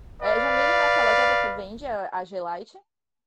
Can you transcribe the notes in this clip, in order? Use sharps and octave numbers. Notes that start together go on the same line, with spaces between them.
B4 D5 F5